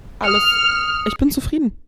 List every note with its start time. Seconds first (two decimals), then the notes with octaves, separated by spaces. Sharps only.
0.24 D#6 F6 C#7